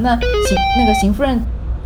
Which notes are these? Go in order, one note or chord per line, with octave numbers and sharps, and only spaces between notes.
B4
G#4
C5
G5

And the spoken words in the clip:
那邢那个邢夫人，